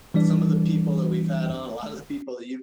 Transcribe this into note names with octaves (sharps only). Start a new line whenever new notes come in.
E3 G3 D4 D5